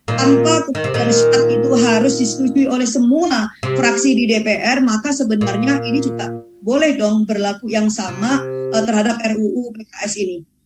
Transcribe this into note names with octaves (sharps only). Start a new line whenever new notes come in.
A#2 D#3
D#3
C3
A#2 D#3
C3
A#2
C3